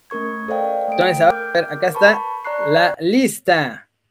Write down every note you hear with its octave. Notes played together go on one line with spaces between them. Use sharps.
A3 C#4 A#4 C#6 G#6
A4 C5 D5 D#5 F5 G5
A3 G5 D7
A#4 D6 F6 G6
B4 A5 B5 C#6
D5 A#5 C#6 F#6 C7